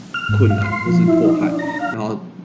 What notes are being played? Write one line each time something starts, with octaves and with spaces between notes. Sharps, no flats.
F6
G#2
F5
C6
F3
E4
D#4
D4
A#5
F5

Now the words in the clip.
困难或是迫害，然后